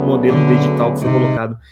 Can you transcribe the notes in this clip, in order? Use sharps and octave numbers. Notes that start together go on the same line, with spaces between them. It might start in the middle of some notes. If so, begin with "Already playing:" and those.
Already playing: D2 C#3 F#3 B3
D3
C3 G#3 C4 D#4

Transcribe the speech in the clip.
modelo de edital que foi colocado